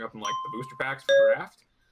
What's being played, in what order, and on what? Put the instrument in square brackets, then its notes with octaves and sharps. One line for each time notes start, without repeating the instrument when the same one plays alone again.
[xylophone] C6
C#5